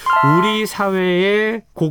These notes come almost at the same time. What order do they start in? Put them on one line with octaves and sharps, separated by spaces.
C6 F6 A5 E5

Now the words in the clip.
우리 사회의